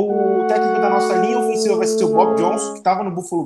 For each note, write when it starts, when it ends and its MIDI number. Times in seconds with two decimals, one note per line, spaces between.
0.11 2.63 57
0.11 1.64 66
0.11 1.64 78
2.14 2.76 56
2.14 2.76 61
2.14 2.76 68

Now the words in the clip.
o, técnico da nossa linha ofensiva vai ser o Bob Johnson, que estava no Buffalo